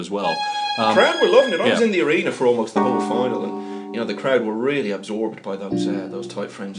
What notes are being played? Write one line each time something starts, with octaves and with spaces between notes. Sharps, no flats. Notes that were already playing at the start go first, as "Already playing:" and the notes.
G#5
G#6
G#3 D4 G4 F#5 A#5 C#6
B2 F#3 D4 F4 F#4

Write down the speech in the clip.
as well. Um, crowd were loving it. I was in the arena for almost the whole final, and you know the crowd were really absorbed by those uh, those tight frames.